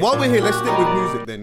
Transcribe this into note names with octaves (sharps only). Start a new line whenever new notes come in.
A#2
F#4 G4
G3 D#4 A#4 D#5
D5